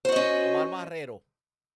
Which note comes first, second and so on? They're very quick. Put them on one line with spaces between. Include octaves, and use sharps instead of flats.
C5 F#4 D#5 C#4